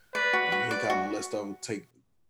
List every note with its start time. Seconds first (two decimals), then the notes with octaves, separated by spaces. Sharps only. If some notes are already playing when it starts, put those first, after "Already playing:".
0.15 B4 D5
0.33 F#4
0.52 F#4
0.71 D5
0.90 F#4